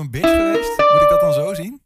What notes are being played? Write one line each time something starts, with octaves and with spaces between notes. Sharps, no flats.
E4
A#4
D5